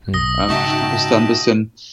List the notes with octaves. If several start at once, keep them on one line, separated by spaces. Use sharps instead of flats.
B1 D#6 A#6 G7
G#2 C#3 D#4 F#4 E5 G5 A5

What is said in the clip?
Hm. Ähm, du bist da ein bisschen